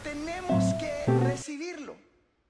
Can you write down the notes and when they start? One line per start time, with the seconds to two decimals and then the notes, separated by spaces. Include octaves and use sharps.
0.49 A2 F#3 C4 E5
1.07 B2 A3 C4 G4
1.21 F#4